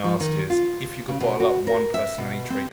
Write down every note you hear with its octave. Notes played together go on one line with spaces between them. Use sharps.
F3
D#3
F4
C#3
B2
F#4
A#4
E5
B2
C4